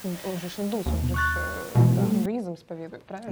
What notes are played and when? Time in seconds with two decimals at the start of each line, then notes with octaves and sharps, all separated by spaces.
0.86 D#2
1.02 B2
1.14 C#6 F#6 A6
1.75 B2 E3 G#3
1.98 G3 A3